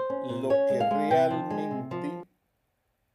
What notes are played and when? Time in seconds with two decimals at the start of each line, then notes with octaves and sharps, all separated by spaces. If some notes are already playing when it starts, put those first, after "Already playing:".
Already playing: C5
0.10 C#4
0.29 A#2
0.50 C#4 C#5
0.70 G#3
0.80 F5
0.91 G#3
1.11 C3 G5
1.30 F3
1.50 G#3
1.71 C3
1.91 F3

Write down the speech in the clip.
lo que realmente